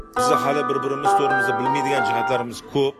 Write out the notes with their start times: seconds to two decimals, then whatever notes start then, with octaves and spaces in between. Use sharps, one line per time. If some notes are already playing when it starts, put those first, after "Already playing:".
0.16 B3
0.33 D6
1.05 G3
1.30 G5
1.65 A#5
1.97 F5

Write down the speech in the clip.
Bizni hali bir birimiz to'g'rimizda bilmaydigan jihatlarimiz ko'p.